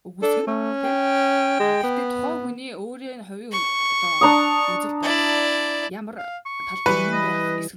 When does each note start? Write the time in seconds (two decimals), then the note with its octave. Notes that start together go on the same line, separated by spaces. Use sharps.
0.22 D4 A4
0.47 A3 C#4
0.84 G5
1.59 G#3
1.83 B3
3.52 C#6
4.21 D4 A#5 D#6
5.03 E4 D5
6.18 F5
6.46 C#6
6.86 E3 G3 B4
7.13 D#5